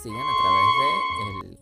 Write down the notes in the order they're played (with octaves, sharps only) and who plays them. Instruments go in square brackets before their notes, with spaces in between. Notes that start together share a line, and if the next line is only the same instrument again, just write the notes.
[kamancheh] C6 C#6